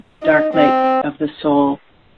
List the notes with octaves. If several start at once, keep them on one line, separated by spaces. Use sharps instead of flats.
D#4
C4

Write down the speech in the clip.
dark night of the soul